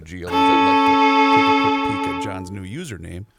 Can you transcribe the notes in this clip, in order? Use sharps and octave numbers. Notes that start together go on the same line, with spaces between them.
C#4 A4